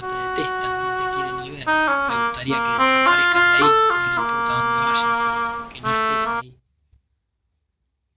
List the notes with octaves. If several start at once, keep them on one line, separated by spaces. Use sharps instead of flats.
F#4
D#4
C#4
A#3
A#3
C4
F4
F4
A4
F4
A#3
A3
A#3